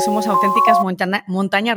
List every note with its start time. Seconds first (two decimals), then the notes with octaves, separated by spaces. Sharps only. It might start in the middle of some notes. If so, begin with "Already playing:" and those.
Already playing: F#4 C#5 G#5
0.34 C6
0.45 C6
0.56 C#6
0.67 F5